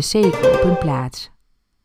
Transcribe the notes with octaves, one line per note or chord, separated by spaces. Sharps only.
A#4
D4
C5
G4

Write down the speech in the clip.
zeker op hun plaats.